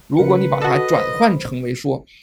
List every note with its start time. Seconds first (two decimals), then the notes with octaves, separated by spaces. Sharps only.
0.17 C#3 A#4 B4 C#7
0.61 F#4 A4 D#5
0.97 C5 B5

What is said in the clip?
如果你把它转换成为说，